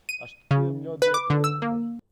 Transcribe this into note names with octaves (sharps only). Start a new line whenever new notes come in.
D#7
C#3
B4
D6
D3
E6
A#3